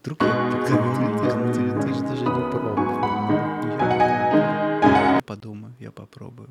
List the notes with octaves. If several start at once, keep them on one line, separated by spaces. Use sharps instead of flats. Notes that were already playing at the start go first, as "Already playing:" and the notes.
B2 G#3 D#4 C#6 F#6
G#2 G#3 D#4
B2 B3 D#4
D#3 G#3 C#4
F#2 D#3 B3 B5 D#6
G#2 F#3 B3 G#5 C#6
F#5 B5
D#3 G#3 D#4
B2 F#3 D#4 G#5
F#5
D#5 G#5
D#3 G#3 D#4
F#2 C#3 G#3 D#4 G#5
F#5